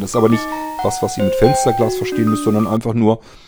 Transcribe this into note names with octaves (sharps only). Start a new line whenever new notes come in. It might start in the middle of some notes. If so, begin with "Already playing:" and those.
D6
D#4
A#5
F#5
C5
G5
F#4
D4
D#6
D6